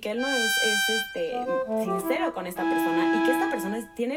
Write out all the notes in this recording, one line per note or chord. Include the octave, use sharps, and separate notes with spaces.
G5
B3
C5
A3
G4
E4
E4
E4 G#5